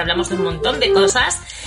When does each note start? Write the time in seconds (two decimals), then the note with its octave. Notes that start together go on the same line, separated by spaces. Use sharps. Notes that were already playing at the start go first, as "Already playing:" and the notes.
0.15 F4
0.31 F4
0.37 G4
0.61 A4
0.84 G4